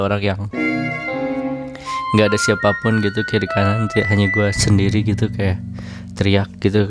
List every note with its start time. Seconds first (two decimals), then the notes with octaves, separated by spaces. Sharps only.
0.53 B2 D#3 C#5 F5
1.08 C#3 C4 C#4
1.86 C6
2.26 F6
2.60 A#6
2.91 F#6
3.47 E5
3.93 B6
4.24 B6
4.55 F#2 A#2